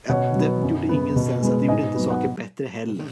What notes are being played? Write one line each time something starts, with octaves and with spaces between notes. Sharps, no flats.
B2 C#5 F#5
F#3 B3
F#2
C#3 B3
B2
G#3 B3
G#2 D#5 G#5
F#3 B3
F#5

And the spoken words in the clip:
det gjorde ingen sens. Att det gjorde inte saken bättre heller.